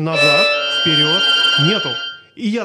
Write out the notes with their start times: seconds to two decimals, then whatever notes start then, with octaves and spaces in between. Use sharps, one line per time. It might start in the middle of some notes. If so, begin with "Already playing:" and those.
0.13 D5 E6
0.57 F6 G6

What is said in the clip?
назад, вперед, нету. И я